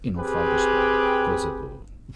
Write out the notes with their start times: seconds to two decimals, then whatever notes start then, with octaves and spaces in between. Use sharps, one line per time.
0.17 C4 G4 G#4 B4